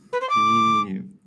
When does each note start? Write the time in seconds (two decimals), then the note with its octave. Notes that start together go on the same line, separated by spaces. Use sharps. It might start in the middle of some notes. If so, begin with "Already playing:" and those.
0.12 B4
0.21 C5
0.29 D6